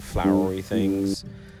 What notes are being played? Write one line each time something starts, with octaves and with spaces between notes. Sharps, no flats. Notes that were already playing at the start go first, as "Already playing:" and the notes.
G2
A2
G2